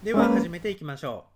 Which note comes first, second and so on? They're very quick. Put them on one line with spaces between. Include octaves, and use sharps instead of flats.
G#3 C#4 A#3 B4